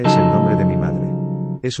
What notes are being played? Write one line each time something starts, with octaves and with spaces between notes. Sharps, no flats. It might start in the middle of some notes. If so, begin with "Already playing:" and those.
C#3 F3 F#3 D#4 A4